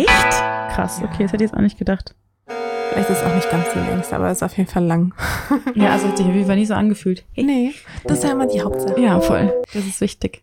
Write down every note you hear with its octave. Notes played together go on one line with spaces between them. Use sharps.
A2 B3 E4 B4
C#3 A#3 B3
G3 C4 G4 G#4
B2
G#2
C3
C5
E4
B3